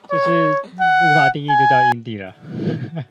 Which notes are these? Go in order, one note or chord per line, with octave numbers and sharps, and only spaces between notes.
C#5
F#5
G#5